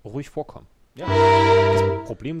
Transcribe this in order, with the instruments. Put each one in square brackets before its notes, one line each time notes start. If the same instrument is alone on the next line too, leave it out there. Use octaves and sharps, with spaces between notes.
[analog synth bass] G2 [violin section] E4 A#4